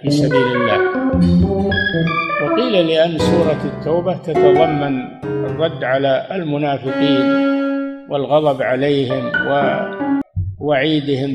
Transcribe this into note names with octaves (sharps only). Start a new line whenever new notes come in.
D3
B4
C#5
F#4
C4
F2
G3
G#6
E3
D6
D5
E4
B2 D3 F#3 D#4 G#4 B4
D2 C3 G3
F#4 A4 E5 F5
C4 F#5
C#3 D#4
C3
C#4
D5
F#6
G3
C#4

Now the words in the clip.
في سبيل الله. وقيل لأن سورة التوبة تتضمن الرد على المنافقين والغضب عليهم ووعيدهم